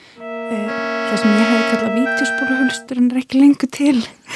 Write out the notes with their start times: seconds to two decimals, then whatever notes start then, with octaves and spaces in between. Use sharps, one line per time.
0.19 A#3 E5
0.67 C#4
1.21 C#4
2.06 G5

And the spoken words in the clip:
e, það sem ég hefði kallað vítjóspóluhulstur en er ekki lengur til